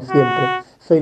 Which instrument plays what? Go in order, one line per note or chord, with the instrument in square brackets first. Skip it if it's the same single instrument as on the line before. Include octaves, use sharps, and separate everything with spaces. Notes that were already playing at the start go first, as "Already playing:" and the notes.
[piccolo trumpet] F#4